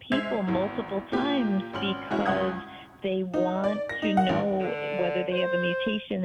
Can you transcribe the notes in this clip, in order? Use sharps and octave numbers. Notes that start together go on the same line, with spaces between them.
G#3 C5 E5 G#6 C7 F7
G#1 E2 E3
A#2 G4
G#1 C#4 C6 F6 F#7
E3 G#3 C#4 E4 F#4
C#2 G2 F#5 D#6 G#6
D#4
D5
A#6
D#4
F#5
A1
D3
C5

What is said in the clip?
people multiple times because they want to know whether they have a mutation